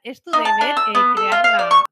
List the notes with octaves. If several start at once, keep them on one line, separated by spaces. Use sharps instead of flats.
D#4
A5
D4
E6
B3
A4
F4
F5
D5
C#6